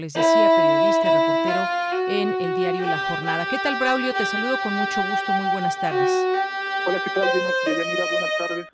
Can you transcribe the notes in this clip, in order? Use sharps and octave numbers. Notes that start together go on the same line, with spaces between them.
E4
E4
F4
F#4
G4
G4
G4
F#4
G4
C5
D#5